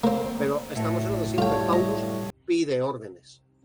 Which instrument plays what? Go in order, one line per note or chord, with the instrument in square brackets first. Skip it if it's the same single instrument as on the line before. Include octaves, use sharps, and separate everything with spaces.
[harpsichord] A#3 C5 [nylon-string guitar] C4
[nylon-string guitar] F#2 A2
[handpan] G3 A4 C#5 [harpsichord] F4 G5
[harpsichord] D#5